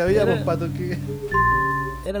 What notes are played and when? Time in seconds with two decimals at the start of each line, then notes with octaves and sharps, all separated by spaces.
0.08 G2 C#3 G3
1.08 G#4
1.31 A#1 G4 C6 A6
1.52 C#3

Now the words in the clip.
habíamos, Pato, que... Era